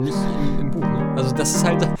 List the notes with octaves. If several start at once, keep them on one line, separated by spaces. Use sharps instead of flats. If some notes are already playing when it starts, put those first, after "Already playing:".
Already playing: F4 G4
D#2 D#3 G3
D#2 D#3 G3 D#4
C#4
C4
D#4
D#2 D#3 G3 F4
F4 G4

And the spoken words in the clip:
nicht im, im Buch, ne? Also das ist halt,